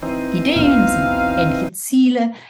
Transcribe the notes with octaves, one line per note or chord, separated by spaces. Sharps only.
E3 C4 D#4
B1 E2 B2 F5